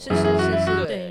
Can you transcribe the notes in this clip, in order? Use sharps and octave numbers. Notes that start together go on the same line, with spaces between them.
F#2 E3 G#4
G#4
F#4
E4
F#4